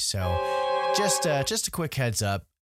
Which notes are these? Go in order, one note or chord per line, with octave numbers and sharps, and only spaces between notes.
G4 C5 C#5 G#5